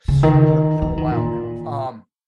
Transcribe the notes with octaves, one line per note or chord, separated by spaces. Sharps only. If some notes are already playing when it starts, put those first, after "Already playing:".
C#3
D#3
E3
D#3
A#2